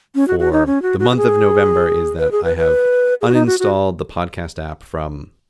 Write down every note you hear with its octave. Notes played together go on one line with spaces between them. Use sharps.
C#4
F#4
F#4
D#4
C#4
F#4
F#4
F#4
G#4
B4
G#4
B4
B4
G#4
F#4
D#4
F#4
F#4